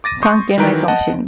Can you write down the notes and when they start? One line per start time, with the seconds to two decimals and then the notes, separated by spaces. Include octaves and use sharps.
0.04 D6 A6 A#6 D#7
0.23 C6 C#6 D#6 G6
0.58 D#3 E3 F#3 B4 A#5 D7
0.88 D#5 F#5 A5